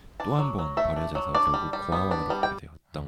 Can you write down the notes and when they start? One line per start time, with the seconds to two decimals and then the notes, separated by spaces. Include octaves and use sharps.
0.20 D4 A5
0.39 F#3
0.59 F#3
0.77 A3 E5
0.96 D4
1.15 F#3
1.34 D4 D5
1.54 G3
1.73 G3
1.92 B3
2.11 D4
2.30 G3
2.43 G5